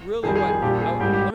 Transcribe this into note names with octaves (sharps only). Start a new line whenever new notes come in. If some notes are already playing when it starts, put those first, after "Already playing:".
F2 D#3 G3 G#4
G#4
G#4
A#1 A#2 G3 C4 G4
G#4
G#2 G3 C#4 G4
G4